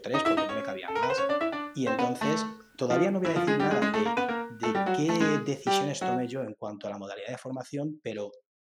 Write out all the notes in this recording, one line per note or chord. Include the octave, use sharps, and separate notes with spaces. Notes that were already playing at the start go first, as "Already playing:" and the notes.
D#4 D#5
E4 E5
D#4 D#5
C#4 C#5
A4
A#4
B4
C5
C#4 C#5
D4 D5
E4 E5
D4 D5
C4 C5
B3 B4
A3 A4
F3 F4
E3 E4
F3 F4
G#3 G#4
G3 G4
G#3 G#4
G#3 G#4
A3 A4
A#3 A#4
B3 B4
A#3 A#4
A3 A4
G3 G4
F#3 F#4
A3 A4
G#3 G#4
G3 G4
F#3 F#4